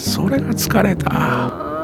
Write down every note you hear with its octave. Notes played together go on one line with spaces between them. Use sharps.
G2 G3 A#3
D#3 G3
G2 D#3 G3
D#2 C#3
D#2 C#3
G#3 B3
B2